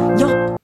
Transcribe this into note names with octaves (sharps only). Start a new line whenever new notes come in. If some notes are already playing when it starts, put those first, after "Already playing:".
Already playing: A#1 A#2 F3
C5
C5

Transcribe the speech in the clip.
Ja,